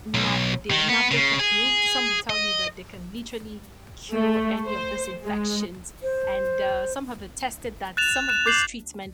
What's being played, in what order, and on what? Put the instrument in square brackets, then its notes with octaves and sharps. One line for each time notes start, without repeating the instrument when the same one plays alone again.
[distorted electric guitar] B1
D#3
B3
C#3
G#4
D#5
[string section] A3
C5
G#3
[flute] C5
[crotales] F#6 A6 E7 F7
F#6 E7
D6 G6 C7 E7 F#7